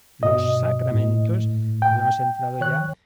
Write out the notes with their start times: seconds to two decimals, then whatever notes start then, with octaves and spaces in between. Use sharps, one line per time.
0.23 G2 B2 D#5
0.91 A2
1.82 G5
2.60 D#3 C#5 F#6